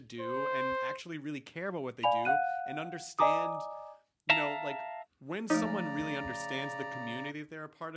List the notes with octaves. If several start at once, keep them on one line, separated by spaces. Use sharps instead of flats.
C5
D5 F5 G#5 B5 F7
F5 F#5 F#6 D#7
D5 D#5 G#5 A#5 D6 D#6
E5 F5 A5 A#5
C#3 F3 A3 D#4 D5 A#5